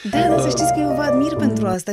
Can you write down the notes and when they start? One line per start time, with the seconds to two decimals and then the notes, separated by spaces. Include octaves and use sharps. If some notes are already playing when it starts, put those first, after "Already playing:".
0.13 C2 C3 G3 A#3 F5
0.29 D5
0.44 D#5
0.60 F5
0.75 F5
0.90 D#5
1.06 D5
1.36 A2 A3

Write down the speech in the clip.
Da, dar uh, să știți că eu vă admir pentru asta.